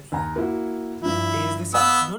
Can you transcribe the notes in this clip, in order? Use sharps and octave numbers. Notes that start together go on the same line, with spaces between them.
D#2 G#5 A#5
A#3 E4 F#4
G2 F3 E4
B3 D#5 F5 G#5 E6